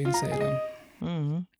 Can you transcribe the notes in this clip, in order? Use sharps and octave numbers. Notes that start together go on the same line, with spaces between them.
F4
A#5
D#5
G#4
D#5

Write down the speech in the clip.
insidan. Mm.